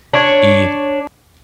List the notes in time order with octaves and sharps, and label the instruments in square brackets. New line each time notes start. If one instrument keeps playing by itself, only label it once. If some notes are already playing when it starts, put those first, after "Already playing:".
[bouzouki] D4 C#5